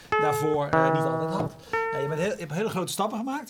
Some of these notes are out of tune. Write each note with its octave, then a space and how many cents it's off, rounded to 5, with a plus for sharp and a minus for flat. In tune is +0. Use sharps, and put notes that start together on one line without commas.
A4 -40
E3 -45
A4 +45